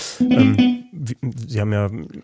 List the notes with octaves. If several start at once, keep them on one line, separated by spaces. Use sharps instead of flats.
B3
B3
C4
B3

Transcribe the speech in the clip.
Ähm, Sie haben ja